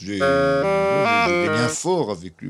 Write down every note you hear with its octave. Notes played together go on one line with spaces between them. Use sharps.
C#3
G3
A#3
F3
D#3